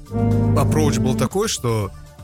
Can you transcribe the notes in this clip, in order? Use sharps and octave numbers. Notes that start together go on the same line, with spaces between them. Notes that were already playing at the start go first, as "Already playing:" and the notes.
G#1 G2 A#3
A3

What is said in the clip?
approach был такой, что